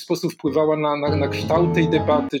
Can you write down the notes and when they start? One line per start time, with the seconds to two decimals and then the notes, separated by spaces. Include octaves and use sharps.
0.47 A#4
1.07 G2 D3 E3 C4 D#4 G#4
1.41 A2
1.53 E2 D3 A4
1.93 G2 A#3 D#5 E5 G#5
2.11 B3 C#4 D4 A#4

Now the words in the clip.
sposób wpływała na, na, na kształt tej debaty,